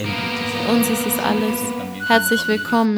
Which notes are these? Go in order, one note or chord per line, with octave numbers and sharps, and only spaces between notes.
A#3 B3
F#6